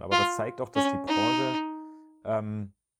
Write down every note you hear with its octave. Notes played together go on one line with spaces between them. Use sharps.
F4
C#4
D#4